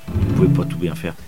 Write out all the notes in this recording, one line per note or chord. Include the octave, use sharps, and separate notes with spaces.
F2
G2
F3
C#3
E3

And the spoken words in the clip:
on pouvait pas tout bien faire.